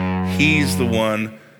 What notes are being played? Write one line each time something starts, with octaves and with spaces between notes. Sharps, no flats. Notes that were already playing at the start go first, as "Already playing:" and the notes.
Already playing: F#2